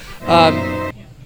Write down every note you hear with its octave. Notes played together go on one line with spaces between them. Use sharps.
F#2 A#2 B3 D#4 C5 E5